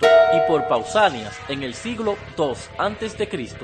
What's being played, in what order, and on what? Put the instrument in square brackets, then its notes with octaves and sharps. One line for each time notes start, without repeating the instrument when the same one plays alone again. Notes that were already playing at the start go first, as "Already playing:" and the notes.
[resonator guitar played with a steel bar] A#4 E5 F#5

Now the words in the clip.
y por Pausanias en el siglo II a.C.,